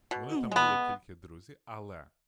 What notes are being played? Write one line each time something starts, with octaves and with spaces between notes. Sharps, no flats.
B2
G#3 B3